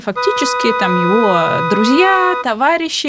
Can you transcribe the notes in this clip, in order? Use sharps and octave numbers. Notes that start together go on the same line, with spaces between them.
B4 D#6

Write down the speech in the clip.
фактически там его друзья, товарищи,